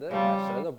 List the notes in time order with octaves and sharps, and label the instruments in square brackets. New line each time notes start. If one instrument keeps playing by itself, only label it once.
[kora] C#3 F3 C4 [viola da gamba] G3